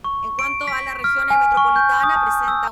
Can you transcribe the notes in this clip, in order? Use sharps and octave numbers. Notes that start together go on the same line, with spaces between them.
C#6
D7
B6
F6
G#5
C#6
G6
D#6
A5
E6